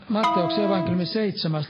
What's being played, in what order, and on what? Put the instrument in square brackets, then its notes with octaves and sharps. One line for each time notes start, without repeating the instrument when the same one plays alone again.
[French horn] E4 [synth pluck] F5 B5 D#6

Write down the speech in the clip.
Matteuksen evankeliumin seitsemäs